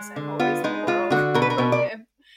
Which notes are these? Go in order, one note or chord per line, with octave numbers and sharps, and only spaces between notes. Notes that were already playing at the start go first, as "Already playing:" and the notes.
Already playing: G#3
D3
B3 F4
G#3 D#4
G#3 F4
D3 F#4
B2 A#4
B4
A#4
B2
D5